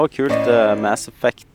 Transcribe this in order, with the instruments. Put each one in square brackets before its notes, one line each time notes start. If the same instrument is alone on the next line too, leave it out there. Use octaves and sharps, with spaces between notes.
[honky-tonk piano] A1 D5 [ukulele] C#4 D#5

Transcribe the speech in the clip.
Å, kult. Uh, Mass Effect,